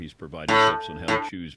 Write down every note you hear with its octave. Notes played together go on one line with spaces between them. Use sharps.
A2
A2